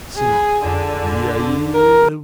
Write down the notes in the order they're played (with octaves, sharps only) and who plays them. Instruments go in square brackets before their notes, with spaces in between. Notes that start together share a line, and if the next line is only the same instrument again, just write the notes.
[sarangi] G#4
[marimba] F2 D5 [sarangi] D3
[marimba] F2
D4
[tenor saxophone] A#4